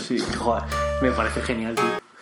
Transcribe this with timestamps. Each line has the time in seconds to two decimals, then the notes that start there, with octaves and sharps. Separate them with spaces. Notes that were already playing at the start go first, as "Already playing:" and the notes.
0.28 D2
0.72 D5
1.77 F#3 D#4 G#4